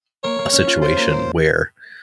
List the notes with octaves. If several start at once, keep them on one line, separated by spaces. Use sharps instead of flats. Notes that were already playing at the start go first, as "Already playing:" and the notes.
A#3 C#5
A#3
C#4
F4
F4 C5
A#3
A#3